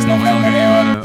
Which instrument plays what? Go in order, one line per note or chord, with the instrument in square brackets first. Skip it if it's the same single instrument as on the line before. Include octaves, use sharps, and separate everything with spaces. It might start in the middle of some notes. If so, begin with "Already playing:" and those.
Already playing: [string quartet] A3 C#4
[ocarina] E5
F5
E5
D5
E5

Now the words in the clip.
Se não vem alguém agora.